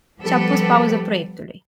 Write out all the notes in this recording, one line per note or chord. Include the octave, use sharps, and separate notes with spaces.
F3 G3 B3 G4 A4 B4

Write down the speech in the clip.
și a pus pauză proiectului.